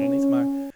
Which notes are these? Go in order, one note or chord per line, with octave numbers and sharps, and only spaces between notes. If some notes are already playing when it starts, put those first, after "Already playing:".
Already playing: C#4